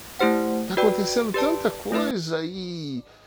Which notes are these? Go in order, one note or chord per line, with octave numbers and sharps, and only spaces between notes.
A3 E4 G4 C5 F#5
F#4 B4 D5 G5
G4 B4 D5 A5
A3 E4 B4 E5